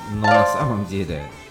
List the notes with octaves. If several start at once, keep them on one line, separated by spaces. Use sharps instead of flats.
C5 D5 F5 A5